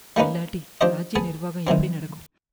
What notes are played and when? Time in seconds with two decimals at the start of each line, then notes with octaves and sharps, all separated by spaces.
0.16 G3 A#3 C#4 D#4 B4
0.81 F3 D4 G4 C5 D#5
1.15 B3 G#4 G#5 A5
1.67 D#3 E3 F#3 C4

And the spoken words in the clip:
இல்லாட்டி ராஜ்ய நிர்வாகம் எப்படி நடக்கும்?